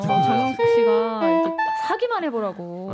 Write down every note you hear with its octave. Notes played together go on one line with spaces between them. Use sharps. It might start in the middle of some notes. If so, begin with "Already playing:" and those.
G5
A#4
E4
A5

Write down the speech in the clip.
저도요. 정영숙 씨가 이제 사기만 해보라고.